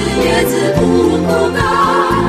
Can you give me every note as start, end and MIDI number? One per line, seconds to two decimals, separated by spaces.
0.16 0.58 71
0.61 0.82 74
0.84 0.98 60
1.02 1.23 63
1.26 1.44 76